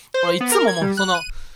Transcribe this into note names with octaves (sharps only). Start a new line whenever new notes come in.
C5
B3
A#4
G#6
G3
F#6
D#7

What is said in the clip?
俺いつももうその